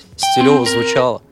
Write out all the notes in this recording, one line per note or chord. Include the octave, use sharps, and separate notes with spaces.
G5
C4
A#4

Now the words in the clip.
стилево звучало.